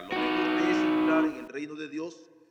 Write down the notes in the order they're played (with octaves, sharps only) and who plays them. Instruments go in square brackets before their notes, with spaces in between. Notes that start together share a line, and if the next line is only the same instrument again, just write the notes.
[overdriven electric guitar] D#4 F#4